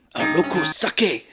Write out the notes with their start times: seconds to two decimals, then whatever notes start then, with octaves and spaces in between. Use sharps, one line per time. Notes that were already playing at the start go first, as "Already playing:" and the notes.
0.20 G2 D#4
0.43 C#4
0.55 D#3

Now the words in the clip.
Orokusake.